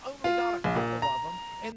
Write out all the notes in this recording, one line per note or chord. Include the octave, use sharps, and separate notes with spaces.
F4
A#1
A#2
A#5